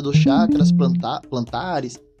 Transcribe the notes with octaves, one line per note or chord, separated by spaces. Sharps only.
D#3
C#4
A3
D4
F3